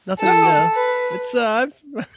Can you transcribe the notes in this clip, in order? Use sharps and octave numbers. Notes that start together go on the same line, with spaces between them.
A4
B4